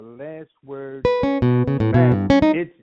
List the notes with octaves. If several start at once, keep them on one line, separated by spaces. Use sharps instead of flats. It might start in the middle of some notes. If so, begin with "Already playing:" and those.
B4
C#4
B2
C#3
A2
B2
G2
C#4
D#4